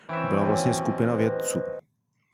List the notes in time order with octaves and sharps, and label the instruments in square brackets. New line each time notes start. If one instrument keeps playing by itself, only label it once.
[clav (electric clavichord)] E3 E5 [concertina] C4 C#4 [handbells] C#6 G6 D7
[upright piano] D#2 F#3 [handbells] G5 G#5
[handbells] D#5
B4 C5 D#5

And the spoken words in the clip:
byla vlastně skupina vědců.